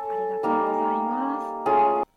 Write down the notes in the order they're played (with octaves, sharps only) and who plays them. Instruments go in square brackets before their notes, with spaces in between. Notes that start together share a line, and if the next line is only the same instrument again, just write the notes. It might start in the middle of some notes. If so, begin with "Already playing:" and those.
Already playing: [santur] C#4 A4
G3 A#3 D#4
A3 C#4 F4 G#4